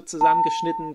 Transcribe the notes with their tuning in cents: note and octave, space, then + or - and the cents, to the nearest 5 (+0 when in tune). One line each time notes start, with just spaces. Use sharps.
A5 +40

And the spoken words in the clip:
zusammengeschnitten,